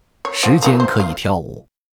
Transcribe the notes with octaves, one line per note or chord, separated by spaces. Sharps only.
C#5
F3 C4 F#4
E3 F3 A#3
C5
F5